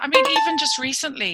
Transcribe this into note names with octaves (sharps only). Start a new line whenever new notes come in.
C5
C#5
A5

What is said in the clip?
i mean even just recently